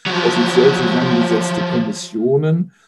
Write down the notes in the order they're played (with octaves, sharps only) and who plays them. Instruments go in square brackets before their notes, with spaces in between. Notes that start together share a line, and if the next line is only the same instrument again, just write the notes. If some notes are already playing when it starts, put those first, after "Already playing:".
[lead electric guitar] F3 F#3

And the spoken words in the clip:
offiziell zusammengesetzte Kommissionen,